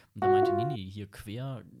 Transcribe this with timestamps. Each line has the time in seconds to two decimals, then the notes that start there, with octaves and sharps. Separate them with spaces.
0.22 F#4
0.42 F4